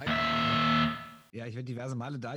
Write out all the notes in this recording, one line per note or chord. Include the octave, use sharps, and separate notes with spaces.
D#2 E5